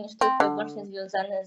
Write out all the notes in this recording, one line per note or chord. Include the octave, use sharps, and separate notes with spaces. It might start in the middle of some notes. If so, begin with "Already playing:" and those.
C4
D3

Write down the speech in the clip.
niż tylko i wyłącznie związany